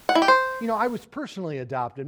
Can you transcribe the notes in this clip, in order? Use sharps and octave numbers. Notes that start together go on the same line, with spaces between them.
F#5
E4
G4
C5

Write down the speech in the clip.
You know, I was personally adopted.